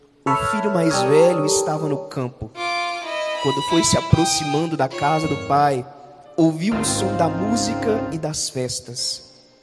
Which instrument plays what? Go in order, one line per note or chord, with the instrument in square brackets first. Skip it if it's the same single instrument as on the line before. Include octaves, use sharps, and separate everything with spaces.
[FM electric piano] A4 B4 C#5 E5 F6
G3 G4 A4 A#4 C#5 D#6
[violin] F4 D6
E4 D#5
B5
E4
G5 D#6
[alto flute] F4 [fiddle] C#5
[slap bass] F2 G#2 F3 [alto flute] A#4
[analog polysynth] G#1 C#2 D#3 C4 F4